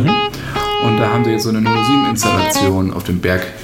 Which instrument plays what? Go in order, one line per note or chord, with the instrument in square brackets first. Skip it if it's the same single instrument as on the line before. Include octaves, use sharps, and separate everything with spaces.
[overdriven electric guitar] G#4
G#4
A#4
G#4
F4
D#4
C#4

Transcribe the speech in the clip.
Mhm. Und da haben sie jetzt so eine 007-Installation auf dem Berg